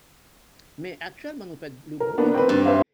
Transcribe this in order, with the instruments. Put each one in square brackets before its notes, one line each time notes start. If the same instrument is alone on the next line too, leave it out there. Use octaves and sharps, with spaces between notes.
[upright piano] A#4
A#3 B3 D4
C4 B4
[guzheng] G2
[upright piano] C5 E5 F5